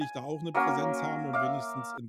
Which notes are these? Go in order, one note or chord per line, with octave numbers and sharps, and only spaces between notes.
G#5
F#3 A#3 C#4 A#4
E5 F5 D6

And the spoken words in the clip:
ich da auch eine Präsenz haben, um wenigstens in